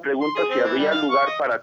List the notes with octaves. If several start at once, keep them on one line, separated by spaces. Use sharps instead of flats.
C6
G#4
C4
E3
G3
F5
C#6
D#5